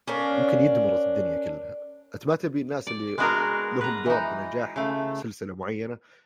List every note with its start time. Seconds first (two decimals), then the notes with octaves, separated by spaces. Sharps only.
0.08 C#4 D4 A#4 F5
2.87 D5
3.18 G#3 B3 D4 F#4 G#4 A#4
3.81 B4 A#5
4.06 E3 D#4
4.76 C#3 A3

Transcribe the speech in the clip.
ممكن يدمر الدنيا كلها. أنت ما تبي الناس اللي لهم دور بنجاح سلسلة معينة